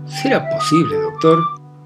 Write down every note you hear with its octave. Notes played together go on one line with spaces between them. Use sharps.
G5
E5
D#6
A4
D6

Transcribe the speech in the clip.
¿Será posible, doctor?